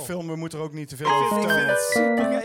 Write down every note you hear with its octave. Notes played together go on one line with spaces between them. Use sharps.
G#4 A#5 C6
G#3
G6
B4 D5
A#3 B6
A3 C4 D5